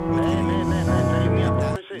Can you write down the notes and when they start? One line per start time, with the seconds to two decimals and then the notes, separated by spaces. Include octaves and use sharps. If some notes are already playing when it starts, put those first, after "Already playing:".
Already playing: E3 F#3
0.09 G#2 E4
0.27 F#2 B3
0.47 E3
0.67 E2 D4
0.87 F#2 B2
1.06 F#2 E3
1.26 A3
1.46 B2